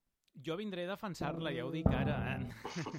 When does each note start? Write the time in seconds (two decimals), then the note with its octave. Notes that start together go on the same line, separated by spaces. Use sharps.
1.21 E3
1.85 F#2 C3 G3 B3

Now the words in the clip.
Jo vindré a defensar-la, ja ho dic ara. Eh?